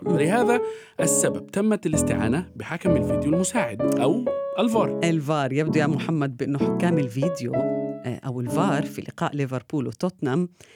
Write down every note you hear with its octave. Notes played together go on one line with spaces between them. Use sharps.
C#3 G#3 D4 G#4
G#4
A4
C#3 G#3 D4 C#5
E2 B2 G#3 D4 D5
E2 B2 G#3 D4 D5
D5
C#5
D5
C#3 G#3 C#4 E4 D5
C#5
C#3 G#3 C#4 E4
B2 F#3 A3 E4
B2 F#3 A3 E4 A4
B4
C#5
C#3 G#3 D4 E5
C#3 G#3 D4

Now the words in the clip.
ولهذا السبب تمت الاستعانة بحكم الفيديو المساعد أو الفار. الفار. يبدو يا محمد بأنه حكام الفيديو أو الفار في لقاء ليفربول وتوتنهام